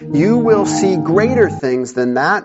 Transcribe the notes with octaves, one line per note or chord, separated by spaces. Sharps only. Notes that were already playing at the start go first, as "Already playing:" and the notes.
Already playing: D#3 A#3 D#4
D#3 A#3 D#4
D#3 A#3 D#4 G5
G#5
G5
F5
D#3 A#3 D#4
G2 D#3 G#3 G#5
G5